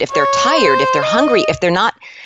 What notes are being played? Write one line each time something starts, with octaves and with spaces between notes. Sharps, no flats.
C#5
C5
D#5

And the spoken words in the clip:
If they're tired, if they're hungry, if they're not